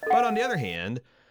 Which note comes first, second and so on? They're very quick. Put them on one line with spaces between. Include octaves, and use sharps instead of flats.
D#5 A4 F#5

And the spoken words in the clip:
But on the other hand,